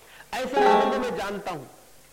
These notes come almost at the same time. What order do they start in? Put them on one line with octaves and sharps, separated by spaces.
G#4 G4 A3 G#3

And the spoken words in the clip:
ऐसे लोगों को मैं जानता हूँ।